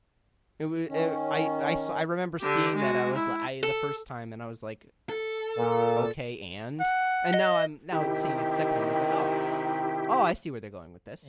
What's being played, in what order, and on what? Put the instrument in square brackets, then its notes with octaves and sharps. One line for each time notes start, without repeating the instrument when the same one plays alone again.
[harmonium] D#3 C#4
[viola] D3 G4
G#3 F#4
E4
[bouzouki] A4
[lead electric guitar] A4
[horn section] A#2
[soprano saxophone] F#5
[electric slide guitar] D#5
[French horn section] C3 D#3 [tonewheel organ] E4 G4 [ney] G5